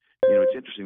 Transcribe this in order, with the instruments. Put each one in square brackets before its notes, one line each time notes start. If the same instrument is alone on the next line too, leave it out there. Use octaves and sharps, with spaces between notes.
[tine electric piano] C5